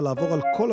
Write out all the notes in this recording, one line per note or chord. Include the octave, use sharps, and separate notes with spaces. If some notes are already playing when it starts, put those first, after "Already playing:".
C#4 C#5
F5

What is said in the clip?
לעבור על כל